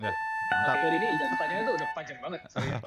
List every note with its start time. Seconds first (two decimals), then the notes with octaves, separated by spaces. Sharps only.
0.03 A5
0.52 F#5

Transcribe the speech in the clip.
Ya, mantap. Okay, ini pertanyaannya tuh udah panjang banget. Sorry.